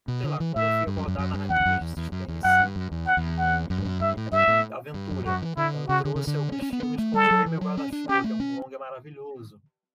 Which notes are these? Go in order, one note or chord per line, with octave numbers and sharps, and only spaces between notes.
B2
D3
E3
A2 E5
G2
F#2
F#2
F#2
G2
E2 F#5
E2
F#2
E2
E2
F#2
E2
F#2 F#5
G2
F#2
E2
F#5
E2
F#5
F#2
G2
F#2
G2 E5
A2
G2 E5
A2
G2
F#2
F#2 F#4
E3
D3 E4
C#3 F#4
D3
C#3
D3
C#4
C#4
B3
B3
A3
G3 A4
F#3
E3
F#3
C#4
D4
C#4 G4
A3
C#4